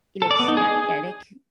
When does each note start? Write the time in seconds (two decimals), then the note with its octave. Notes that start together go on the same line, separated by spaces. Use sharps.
0.22 A4
0.31 D5
0.39 B3
0.48 D#4
0.57 G#4